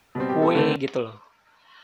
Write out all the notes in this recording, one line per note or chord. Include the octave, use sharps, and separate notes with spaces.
B2 G3 C4
G4
A4
D3 A3 C4 B4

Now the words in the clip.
kue gitu loh.